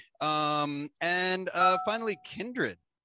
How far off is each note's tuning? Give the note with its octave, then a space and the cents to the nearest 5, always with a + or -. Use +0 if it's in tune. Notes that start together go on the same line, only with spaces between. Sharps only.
F#5 +0 E6 +0